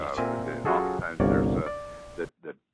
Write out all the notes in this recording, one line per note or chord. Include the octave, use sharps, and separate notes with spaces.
A#2 C4 A#4 E5 G#5
F#3 C#4 F4 F#4 G#4 A4
G1 C2 A#3 C#5 D5
D5